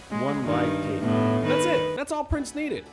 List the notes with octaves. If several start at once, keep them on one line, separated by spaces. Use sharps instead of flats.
G#3
G2 D#3
A2 B3
D#3 B4